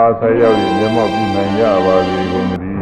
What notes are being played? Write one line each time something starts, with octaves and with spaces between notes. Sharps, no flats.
B3
C4
D4
E4 G4 C5 G5
E4
C4 D4 G4 D5 G5
A3
B3